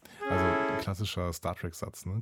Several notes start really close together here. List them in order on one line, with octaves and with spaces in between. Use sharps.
G#4 C#4 A4 E4